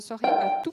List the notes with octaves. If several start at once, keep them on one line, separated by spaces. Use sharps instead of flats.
G5